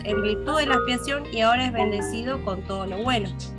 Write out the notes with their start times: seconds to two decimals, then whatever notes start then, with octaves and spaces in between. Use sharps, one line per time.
0.09 G4 G#4 C5
0.66 A4 A#4 C5 D#6
1.77 G4 F#5 B5
1.99 D#4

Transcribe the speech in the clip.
en virtud de la expiación y ahora es bendecido con todo lo bueno.